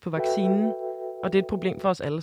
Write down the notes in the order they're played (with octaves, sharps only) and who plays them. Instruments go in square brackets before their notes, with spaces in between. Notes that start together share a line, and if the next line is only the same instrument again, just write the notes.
[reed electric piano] F#4 A4 B4 E5 G5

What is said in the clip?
på vaccinen, og det er et problem for os alle